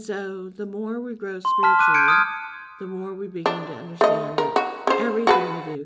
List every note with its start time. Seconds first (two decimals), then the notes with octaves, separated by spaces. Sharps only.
1.45 C6
1.63 A5 F6 B6
1.79 D6 F6 F#6 D#7
1.94 F6 G6 G#6 C#7 D7
2.08 D#6 F6 G#6
3.46 D4
4.01 A3 D#5
4.38 A#4
4.56 F#4
4.87 C#3 C5
5.27 F#4 A4 B4